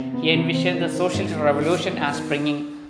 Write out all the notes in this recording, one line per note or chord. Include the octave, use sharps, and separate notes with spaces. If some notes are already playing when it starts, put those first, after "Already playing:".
Already playing: C3 B3
B3
C3
C4
D#3
D#3
G#2
B3
D#3
D#3
B3
D#3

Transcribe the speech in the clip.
he envisioned the social revolution as springing